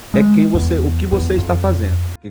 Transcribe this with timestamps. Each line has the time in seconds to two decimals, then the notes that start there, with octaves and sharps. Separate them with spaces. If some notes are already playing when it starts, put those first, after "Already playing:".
0.14 G#3
0.54 E2
1.12 E2
1.38 F2